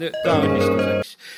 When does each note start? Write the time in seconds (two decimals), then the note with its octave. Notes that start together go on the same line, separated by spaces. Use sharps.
0.14 D#5
0.25 G2 D#3 A#3 C#4 A#4 C#5
0.43 G#4 C5
0.60 A#4 C#5
0.79 C5 D#5